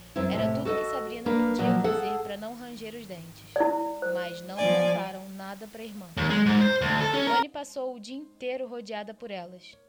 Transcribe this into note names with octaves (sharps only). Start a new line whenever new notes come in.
F#2 C4 E4
A2 C3
F#4 A4 C#5 D#5
A#3 D4 A#4 B4
A#2 F3 F#3 A#3
G#4 A4 F#5
E4 D5
C5
F3 D5 G#5
D#2
G#3
G#2
C5
D2
A4
C#4
A#4